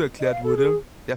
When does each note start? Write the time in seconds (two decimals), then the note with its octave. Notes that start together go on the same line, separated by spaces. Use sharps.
0.20 D#5
0.31 F5
0.43 A4
0.55 G#4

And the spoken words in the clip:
erklärt wurde. Der